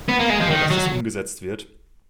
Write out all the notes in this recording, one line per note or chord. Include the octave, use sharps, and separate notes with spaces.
B3
A#3
G#3
F3
D#3
F#3